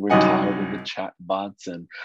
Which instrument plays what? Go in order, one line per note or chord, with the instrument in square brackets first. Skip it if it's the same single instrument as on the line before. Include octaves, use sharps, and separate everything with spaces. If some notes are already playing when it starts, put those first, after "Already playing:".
[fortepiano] C2 F#2 D#4 D#5 F#5 G#5